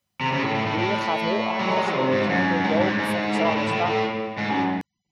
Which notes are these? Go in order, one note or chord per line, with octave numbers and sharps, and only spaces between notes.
C3
C#3
A2
A2
A2
A2
F#3
G#3
C3
G#2
F#2
G#2
G#2
G#2
A2
A2
A2
A2
A2
G#2
F#2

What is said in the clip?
Deur gaat heel aarzelend een klein beetje open, van wie zou daar staan?